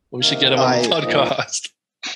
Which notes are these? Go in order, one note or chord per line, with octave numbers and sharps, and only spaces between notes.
C3 D#3 A#3 D#4 F5
A#5
G#5
A#2 F3 A#3 D#4 D#5
D#5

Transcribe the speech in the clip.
We should get him on the podcast.